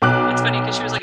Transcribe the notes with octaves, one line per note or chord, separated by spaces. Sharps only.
B1 D6 F#6